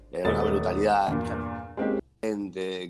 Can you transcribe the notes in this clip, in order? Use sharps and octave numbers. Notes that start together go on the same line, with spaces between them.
D#1 A3 B3 D#5 A6
E2 G2 A#2
G#3 A#3 C4 C#4 D#4 G4